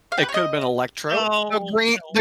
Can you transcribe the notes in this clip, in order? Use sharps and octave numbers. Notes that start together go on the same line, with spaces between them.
F5
G4
B4
C#5
D#5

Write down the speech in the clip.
It could have been Electro. No, the green, no.